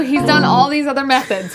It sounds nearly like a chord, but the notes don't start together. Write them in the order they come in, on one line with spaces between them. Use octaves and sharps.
F4 C#3 A#3 C#4 F#3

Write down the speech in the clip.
He's done all these other methods.